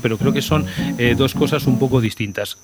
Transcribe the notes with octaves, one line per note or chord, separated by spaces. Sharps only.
C3 D#3 F#3 A3
F#2 D#3 F#3
C#3 F3 A#3 C#4
F#2 F3 A#3 C#4
C#3 F#3 A#3 C#4
C#3 F#3 A3
A#2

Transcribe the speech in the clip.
Pero creo que son eh, dos cosas un poco distintas.